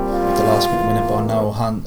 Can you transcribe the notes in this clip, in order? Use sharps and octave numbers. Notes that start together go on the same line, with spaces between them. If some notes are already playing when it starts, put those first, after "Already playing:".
Already playing: A#2 G3 C4
F4
E2 E3 A#3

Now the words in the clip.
with the last minute winner by Noel Hunt.